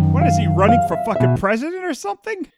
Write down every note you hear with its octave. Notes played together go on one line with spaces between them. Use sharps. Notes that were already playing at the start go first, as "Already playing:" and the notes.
Already playing: F#2 D#3
F5
F5
E5
B2 E5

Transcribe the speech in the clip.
What is he running for fucking president or something?